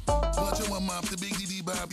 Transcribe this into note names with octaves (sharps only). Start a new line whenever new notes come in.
D4
E4
D4
D#4